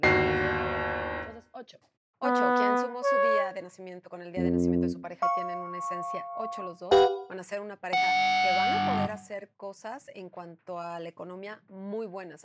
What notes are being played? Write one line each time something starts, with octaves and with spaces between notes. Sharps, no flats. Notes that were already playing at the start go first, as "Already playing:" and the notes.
G1 D#2 F#4 C7
B3
C#5
F2
F5 C#6
G4 B4 F5 F#5
G2 F#5